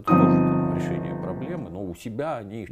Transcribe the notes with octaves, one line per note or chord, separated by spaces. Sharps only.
G1 F3 C4 D#4 D#6